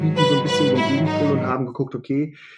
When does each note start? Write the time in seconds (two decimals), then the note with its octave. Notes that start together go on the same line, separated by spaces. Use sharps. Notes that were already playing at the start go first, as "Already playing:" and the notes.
Already playing: G#2 D#3 F#3
0.17 B4
0.47 B4
0.77 E4
1.06 D#4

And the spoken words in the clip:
bieten so ein bisschen den Gegenpol und haben geguckt, okay,